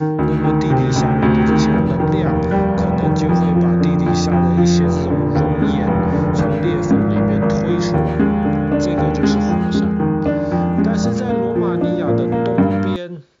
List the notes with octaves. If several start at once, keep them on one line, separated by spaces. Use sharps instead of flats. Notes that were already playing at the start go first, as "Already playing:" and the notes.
Already playing: D#3
D2
D#3
C3
D2
D2
D#3
F1
D#3
D#2
G3
F1
D#3
F2
F3
D3
F2
F2
F3
F1
D3
D#2
G#3
F1
D3
G#1
F3
G#2
G#1
G#1
F3
D#2
G#3
D3
D4
D#2
G#3
F2
G#3
D#3
D4
F2
G#3
A#2
A#3
F3
D4
A#2
A#3
G2